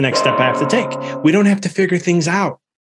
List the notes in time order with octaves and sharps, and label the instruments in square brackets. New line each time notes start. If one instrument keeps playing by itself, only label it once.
[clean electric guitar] C#3 A#4 C5 D5 D#5